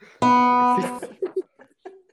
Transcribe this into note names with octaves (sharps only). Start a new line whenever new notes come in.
B3